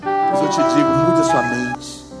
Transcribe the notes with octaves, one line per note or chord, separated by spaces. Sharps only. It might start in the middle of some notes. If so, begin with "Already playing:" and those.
G4
G3
E4
G#5